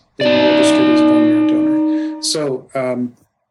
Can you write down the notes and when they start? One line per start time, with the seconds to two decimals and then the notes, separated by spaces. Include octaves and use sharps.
0.21 D#4 D5